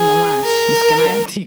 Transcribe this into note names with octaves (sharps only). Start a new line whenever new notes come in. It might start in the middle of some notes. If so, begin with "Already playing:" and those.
Already playing: G#4
A#4